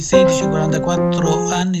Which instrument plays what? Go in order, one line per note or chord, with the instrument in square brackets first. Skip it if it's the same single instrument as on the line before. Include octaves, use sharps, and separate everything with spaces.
[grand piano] C4 [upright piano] C5
[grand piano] G3
C4
F3
G#4